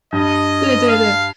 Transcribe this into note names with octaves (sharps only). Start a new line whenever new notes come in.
G2 D#5
F5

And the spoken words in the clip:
对对对，